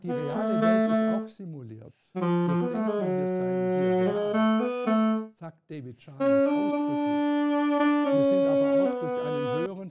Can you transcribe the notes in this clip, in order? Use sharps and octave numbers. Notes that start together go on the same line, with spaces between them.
B3
A3
A3
A3
F#3
F3
F3
B3
A3
G#3
F#3
G#3
A3
B3
A3
C#4
D4
D4
D4
C#4
B3